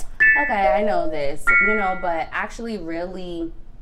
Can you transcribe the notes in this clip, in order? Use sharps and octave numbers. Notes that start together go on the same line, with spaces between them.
A6 B6 C#7 E7
D#5
F6 A#6 B6 C#7